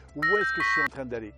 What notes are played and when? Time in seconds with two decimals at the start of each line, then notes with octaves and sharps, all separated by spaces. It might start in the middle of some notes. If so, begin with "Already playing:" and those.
0.22 E6 A#6
0.41 G6
0.60 C#6 B6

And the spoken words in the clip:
Où est-ce que je suis en train d'aller?